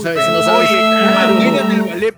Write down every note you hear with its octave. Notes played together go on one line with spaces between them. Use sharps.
A3 E5
G3 A3 A#5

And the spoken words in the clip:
sabe, si no sabe. Oye, Claro. imagínate el ballet,